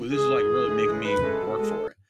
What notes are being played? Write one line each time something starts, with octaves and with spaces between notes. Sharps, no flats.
E3 G#3 G#4
F#2
E3 G#3
D2
C#3 E3 G#3
D2 B4
C#3 E3 G#3 A4
B2
G#3